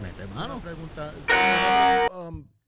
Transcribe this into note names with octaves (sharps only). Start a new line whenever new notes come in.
A#4 F#5